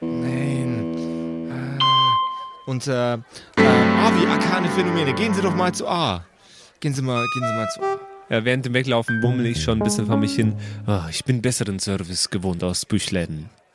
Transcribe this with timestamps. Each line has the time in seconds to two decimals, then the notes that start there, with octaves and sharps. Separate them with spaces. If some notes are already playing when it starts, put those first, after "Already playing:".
0.02 E2
1.81 C6
3.57 G2 F#3 A3 C4 A4 B6
7.16 D#6
7.42 E5
7.81 G4
9.08 G6
9.24 B2
9.56 D#2
9.81 G#3
10.12 C#4
10.43 G#2